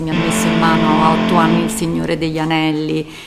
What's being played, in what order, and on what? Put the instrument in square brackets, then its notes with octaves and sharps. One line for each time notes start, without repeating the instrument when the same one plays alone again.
[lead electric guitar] F3 A3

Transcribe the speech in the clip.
mi ha messo in mano a otto anni Il Signore degli Anelli,